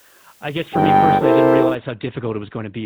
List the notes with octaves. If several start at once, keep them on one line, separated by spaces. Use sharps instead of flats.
G1 G2 G#3 G5
E4 G4 A4 A#4 C5